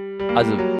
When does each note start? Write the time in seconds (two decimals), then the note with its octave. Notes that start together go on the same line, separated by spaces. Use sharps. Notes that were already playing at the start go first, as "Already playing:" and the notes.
Already playing: G3
0.20 G3
0.29 A#3
0.37 G3
0.59 F#3